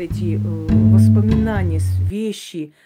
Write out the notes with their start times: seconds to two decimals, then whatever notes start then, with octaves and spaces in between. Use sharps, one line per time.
0.10 G#2
0.69 G#2 A3
1.29 D2 C#3
1.56 F#2